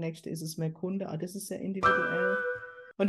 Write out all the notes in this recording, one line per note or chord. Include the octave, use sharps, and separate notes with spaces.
B4 D6 E6 G6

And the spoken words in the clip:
nächsten ist es mehr Kunde, aber das ist sehr individuell. Und